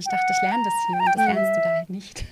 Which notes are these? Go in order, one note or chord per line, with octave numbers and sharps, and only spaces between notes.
G5
F#5
A#5
G5
A#5
G5
G5
F#5
E5